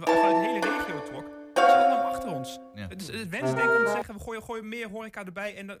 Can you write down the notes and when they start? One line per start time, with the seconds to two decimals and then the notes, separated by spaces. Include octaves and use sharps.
0.07 E3 A5
0.62 D4 A4
1.56 C4 F#4 C#5 F5
3.41 C3
3.56 A#4
3.85 G#3